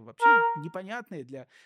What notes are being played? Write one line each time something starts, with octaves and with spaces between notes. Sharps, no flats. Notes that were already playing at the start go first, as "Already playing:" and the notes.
A#4